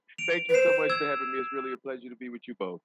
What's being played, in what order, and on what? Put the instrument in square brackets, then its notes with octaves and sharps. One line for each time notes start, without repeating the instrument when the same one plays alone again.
[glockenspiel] D7 F7
[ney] B4
[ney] C5 [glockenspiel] C7 E7
[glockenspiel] E6 G#6